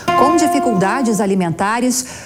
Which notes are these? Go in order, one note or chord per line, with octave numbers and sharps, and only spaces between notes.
F4